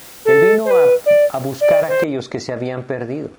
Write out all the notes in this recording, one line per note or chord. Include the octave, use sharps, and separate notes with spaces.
A4
C5
B4
D5
D5
C5